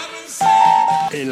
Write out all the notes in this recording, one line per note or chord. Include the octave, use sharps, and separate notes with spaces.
G5
A5
A#5
G5